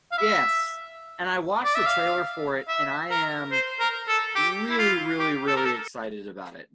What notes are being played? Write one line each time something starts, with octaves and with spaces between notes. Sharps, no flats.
F5
E5
D5
E5
F5
E5
A#4
C5
A#4
A4
G4
E4
F4
G4
A4
A#4
A4